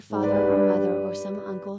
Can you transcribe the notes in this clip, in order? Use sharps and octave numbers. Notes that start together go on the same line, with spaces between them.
G#2
B4 D5
G4 B4
G2